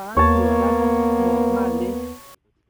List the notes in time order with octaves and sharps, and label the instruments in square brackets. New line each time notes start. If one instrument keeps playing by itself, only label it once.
[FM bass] D#2 [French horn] A#3 [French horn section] B3 [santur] C#5 A5